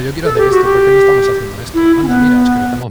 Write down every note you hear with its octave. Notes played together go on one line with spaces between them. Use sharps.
A4
G4
F#4
G4
E4
C#4
B3